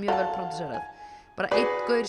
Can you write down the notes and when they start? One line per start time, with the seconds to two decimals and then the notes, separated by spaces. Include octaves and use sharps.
0.08 F#3 A4 F5 A5
0.74 G#5
1.51 F#4 G#4 B4 D5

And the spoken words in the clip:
mjög vel próduserað bara eitt gaur